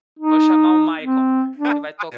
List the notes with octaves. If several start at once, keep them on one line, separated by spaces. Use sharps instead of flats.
D#4
C4
D4